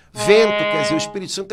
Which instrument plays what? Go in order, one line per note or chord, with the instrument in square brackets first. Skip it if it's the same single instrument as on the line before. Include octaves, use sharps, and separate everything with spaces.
[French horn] G#3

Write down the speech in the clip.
vento quer dizer, o Espírito Santo